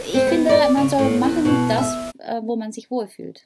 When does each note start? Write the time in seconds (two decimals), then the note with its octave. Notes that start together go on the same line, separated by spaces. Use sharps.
0.14 C4
0.27 B3
0.49 D5
0.77 C#3
0.99 A2
1.24 E2
1.45 B2
1.78 E5